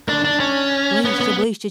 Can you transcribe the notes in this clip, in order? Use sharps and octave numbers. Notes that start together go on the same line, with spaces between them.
D4
D4
C#4
B3
B3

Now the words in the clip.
каже Ближче, ближче,